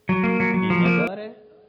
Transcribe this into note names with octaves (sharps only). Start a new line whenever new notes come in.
F#3
A#3
F#3
F#3
F3
A#3